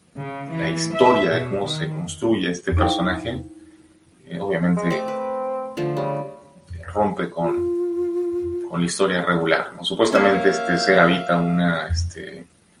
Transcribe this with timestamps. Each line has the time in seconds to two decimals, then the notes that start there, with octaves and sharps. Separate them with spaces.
0.19 C#3
0.53 E3
0.95 E5
1.29 B2
1.65 D#3
2.77 D#4 E4 C5 F5 G5
4.77 G#3
4.90 A3 C4 D6
5.08 B4
5.77 D3 F3 A3
5.97 C#3 G3
7.41 F4
10.12 A#3 C#4 E5 F5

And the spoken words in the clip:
la, historia de cómo se construye este personaje, eh, obviamente rompe con, con, la historia regular. Supuestamente este ser habita una, este,